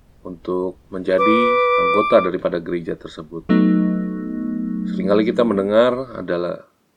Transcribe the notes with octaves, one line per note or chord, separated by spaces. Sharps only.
B4 D6
F#3 A3 B3 D#4